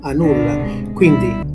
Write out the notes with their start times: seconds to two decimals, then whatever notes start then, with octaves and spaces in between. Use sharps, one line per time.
0.20 B2 D3
0.64 G#3
0.98 G3 E4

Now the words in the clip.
a nulla. Quindi